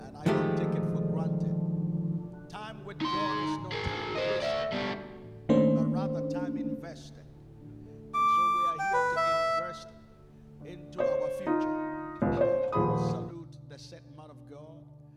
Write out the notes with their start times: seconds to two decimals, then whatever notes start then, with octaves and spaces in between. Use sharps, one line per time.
0.26 D#3 F3 G#3 A3 G4
3.01 D#4 C6
3.72 G#4 A#4
4.16 C5 D#5
4.41 D5 E5
4.72 B2 G3
5.49 D#3 A3 A#3 C#4 D4 C5
8.14 D6
8.79 G5
8.93 B4
9.16 E5
10.98 C5 C#5
11.47 D#4 F4
12.22 D#1 C#2
12.37 C5 C#5
12.72 D#1 F3 G#4 B5 D#6